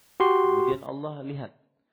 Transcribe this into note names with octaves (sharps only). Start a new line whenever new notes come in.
F#4 G4 C6